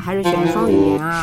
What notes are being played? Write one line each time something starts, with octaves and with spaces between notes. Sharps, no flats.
F3
E3
G2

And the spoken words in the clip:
还是选双语言啊？